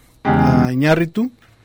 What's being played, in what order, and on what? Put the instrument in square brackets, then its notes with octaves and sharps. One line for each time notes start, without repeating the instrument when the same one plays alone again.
[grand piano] E2 C#3 G#3 G4